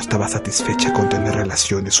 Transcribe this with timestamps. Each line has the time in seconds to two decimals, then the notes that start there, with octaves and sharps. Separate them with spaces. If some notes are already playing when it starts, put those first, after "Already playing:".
Already playing: A#3
0.08 E4
0.34 D5
0.59 B3 A#4
0.86 G4
1.11 E4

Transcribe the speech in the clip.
estaba satisfecha con tener relaciones